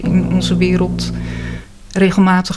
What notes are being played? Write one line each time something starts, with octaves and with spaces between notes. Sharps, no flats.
A#1 F3 B3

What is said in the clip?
in onze wereld regelmatig